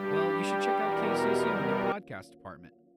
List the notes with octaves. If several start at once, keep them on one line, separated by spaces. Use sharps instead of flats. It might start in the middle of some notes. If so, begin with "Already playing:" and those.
Already playing: G2 G3 G4
G4
E2 B2 G3 A#4